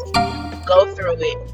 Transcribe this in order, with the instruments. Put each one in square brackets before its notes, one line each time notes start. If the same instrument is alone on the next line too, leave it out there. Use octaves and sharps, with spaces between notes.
[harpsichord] F5 A#5 D6